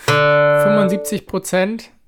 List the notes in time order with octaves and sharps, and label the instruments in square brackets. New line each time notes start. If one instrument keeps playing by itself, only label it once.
[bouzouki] D3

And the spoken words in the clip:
75 Prozent